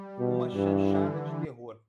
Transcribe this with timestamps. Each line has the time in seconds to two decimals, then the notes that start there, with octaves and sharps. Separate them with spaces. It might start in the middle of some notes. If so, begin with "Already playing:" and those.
Already playing: G3
0.19 B2
0.54 G2 E3
0.89 D3